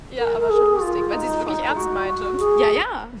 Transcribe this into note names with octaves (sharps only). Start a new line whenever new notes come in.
A#4
A#4
G#4
F4
D#4
D#4
F#4
F#4
G#4